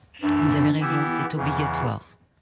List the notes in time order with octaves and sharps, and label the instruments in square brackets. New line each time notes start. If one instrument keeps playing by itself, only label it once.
[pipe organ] F#2 E3 A3 [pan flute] D4
[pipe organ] E3 B3 E4 G4
E2 C#3 E3